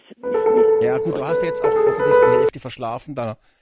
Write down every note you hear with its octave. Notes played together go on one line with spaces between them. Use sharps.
B4
A4
A4
A4
B4
A4
G#4
A4
B4
B4
A4